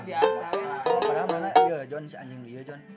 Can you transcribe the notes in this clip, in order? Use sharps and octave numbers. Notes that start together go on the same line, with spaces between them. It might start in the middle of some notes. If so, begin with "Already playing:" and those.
A4 C5
G3
B3 A#4
G#3 A3
E3
F#3 A#4 F#5